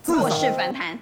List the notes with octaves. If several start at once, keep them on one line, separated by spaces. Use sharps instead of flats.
D#3
C4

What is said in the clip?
弱势反弹。